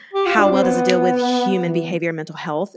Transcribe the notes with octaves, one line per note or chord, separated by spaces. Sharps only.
G4
F4
D4
C4
B3
E3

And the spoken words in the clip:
How well does it deal with human behavior mental health?